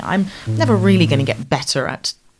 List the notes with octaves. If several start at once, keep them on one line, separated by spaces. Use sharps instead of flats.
A2